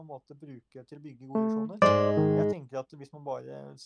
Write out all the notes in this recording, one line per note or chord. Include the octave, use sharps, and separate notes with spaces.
A3
G#2 G#3 C5 D5
D#3